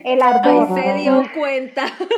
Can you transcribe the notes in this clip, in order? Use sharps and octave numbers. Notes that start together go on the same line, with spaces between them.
F#5
D4
F#3
G3
C4